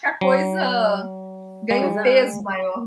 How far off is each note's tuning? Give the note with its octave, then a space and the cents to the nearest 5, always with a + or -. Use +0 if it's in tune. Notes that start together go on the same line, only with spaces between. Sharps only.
F#3 +35
G#3 -45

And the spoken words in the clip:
que a coisa ganha um peso maior,